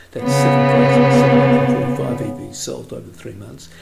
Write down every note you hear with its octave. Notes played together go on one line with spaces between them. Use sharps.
C#3 B3